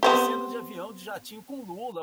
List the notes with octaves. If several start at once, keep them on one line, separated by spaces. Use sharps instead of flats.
B3 C4 G4